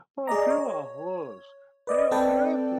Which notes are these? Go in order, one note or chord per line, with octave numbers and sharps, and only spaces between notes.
G#4 D5 D#5 A#5
C#5
B4 D5 D#5
C4 A4 B4 D5 G5 A5